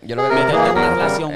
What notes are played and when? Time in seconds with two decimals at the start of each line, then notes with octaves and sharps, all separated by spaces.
0.18 G#4
0.29 C3 A#4
0.52 E3 A#3 G#4
0.75 E2 A#4
0.99 C#3 G3